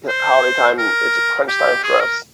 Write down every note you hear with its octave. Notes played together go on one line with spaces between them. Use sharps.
C5
A#4
G4
G#4
A#4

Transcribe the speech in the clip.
holiday time, it's a crunch time for us.